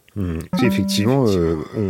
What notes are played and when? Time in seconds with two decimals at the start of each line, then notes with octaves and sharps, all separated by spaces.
0.53 F#3
0.59 C4
0.64 G3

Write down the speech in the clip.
Mmh. Effectivement, euh,